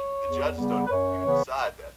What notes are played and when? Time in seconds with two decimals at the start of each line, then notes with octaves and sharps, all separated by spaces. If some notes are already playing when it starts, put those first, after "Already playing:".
Already playing: C#5
0.23 E2
0.57 C#3 G3 B3
0.86 B4
0.90 F#2 C#5
1.24 C#3 E3 B3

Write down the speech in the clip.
the judges don't even decide that.